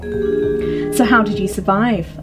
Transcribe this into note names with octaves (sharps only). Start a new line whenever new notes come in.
A#3 G#4
G4
D4 F4 G#4
G#4
A#3 G4
D4 F4 G#4
G3
A#3 D4
G3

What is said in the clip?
So, how did you survive?